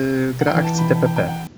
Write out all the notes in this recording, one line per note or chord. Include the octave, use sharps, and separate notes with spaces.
F#5
E3 G5
A5
B5
A5
G5
G5
F#5